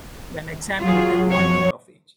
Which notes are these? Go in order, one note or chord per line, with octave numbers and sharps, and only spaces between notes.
F#3 F4 G#4
F#2 F3 C#5